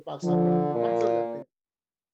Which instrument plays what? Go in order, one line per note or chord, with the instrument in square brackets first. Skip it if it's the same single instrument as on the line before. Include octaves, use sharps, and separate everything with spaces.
[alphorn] D3 [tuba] F3
[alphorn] A#2